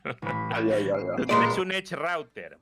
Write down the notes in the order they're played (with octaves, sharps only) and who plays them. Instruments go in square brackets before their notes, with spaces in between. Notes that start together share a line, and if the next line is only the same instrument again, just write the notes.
[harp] A1 B5
C7
[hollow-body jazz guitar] A#2 G#3 D5 [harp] B4